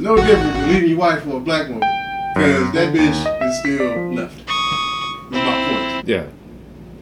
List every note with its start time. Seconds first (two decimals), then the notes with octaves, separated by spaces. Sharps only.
0.16 G#1 F#4 F#5
1.82 G5
2.36 F#2
2.76 D3
2.98 D#2
3.26 D#5
3.41 E5
3.65 B6
3.80 D5
3.96 F3
4.48 C#6 D#6
5.33 C4 E4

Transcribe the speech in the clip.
no different than leaving your wife for a black woman. Because that bitch is still left. Is my point. Yeah.